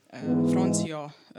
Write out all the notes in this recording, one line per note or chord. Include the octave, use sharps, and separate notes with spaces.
G#2 E3 G#3 B3